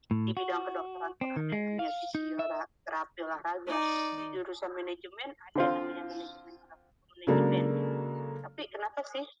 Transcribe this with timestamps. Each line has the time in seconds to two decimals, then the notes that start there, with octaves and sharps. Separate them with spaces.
0.11 A2
0.37 F#4
1.21 C4
1.36 D#3
1.52 G#3
1.79 F5
2.15 D#4
2.39 E5
3.67 D#4 D5
5.55 D3 C4 F4
7.27 C#3 F#3 G#3 A#3 D4 A4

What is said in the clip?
di bidang kedokteran pun ada yang namanya fisioterapi olahraga. Di hmm. jurusan manajemen ada yang namanya manajemen olahraga, manajemen gitu. Tapi kenapa sih